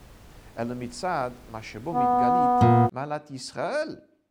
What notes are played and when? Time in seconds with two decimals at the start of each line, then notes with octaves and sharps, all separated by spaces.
1.93 B3
2.61 A#2